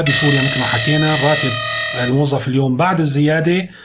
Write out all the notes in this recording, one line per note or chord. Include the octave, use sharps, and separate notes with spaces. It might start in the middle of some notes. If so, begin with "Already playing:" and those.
D#5 E5